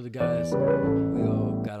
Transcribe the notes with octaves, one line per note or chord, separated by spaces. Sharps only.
E2 D5
C#3 G3 B4
C#5
B4
A1 A4
A2 G3 B3